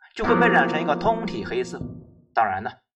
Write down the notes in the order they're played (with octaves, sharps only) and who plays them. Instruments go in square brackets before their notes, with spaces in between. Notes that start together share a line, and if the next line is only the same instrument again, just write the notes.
[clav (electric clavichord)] F3 F#3 A#3 B3 E4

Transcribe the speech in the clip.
就会被染成一个通体黑色。当然呢，